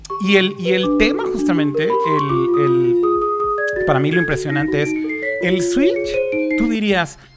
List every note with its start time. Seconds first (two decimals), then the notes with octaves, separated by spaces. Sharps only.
0.10 G4 C#6
0.29 G4
0.48 G4
0.65 B4
0.83 D4 D6
1.01 A4
1.20 F#4
1.39 D4
1.57 G4
1.75 A#4
1.90 G4 B5
2.04 C6
2.12 G4 C#6
2.29 F4 D6
2.48 F4
2.54 D#6
2.67 F4
2.84 F4
3.03 G#4 D#6
3.21 G#4 D#6
3.39 G#4 D#6
3.58 D5 G#6
3.76 F#4 A6
3.94 F#4
4.13 A4 G#6
4.31 F#4
4.50 D#4 A#6
4.68 F#4
4.82 D#4 D7
4.96 C#7
5.04 A4
5.09 C7
5.22 C#5 B6
5.41 F4
5.59 F4
5.77 C#5
5.96 G#4 C#7
6.14 C5 D#7
6.32 D#4 D7
6.51 D#4 C7